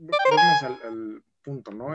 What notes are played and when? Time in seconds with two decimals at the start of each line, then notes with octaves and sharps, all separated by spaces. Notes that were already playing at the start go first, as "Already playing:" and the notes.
0.13 D5
0.19 G5
0.25 C5
0.31 A#4
0.37 G#5